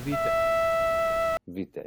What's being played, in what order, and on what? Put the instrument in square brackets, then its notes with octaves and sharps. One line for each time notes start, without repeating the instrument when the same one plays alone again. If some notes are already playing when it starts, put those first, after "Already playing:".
[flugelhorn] E5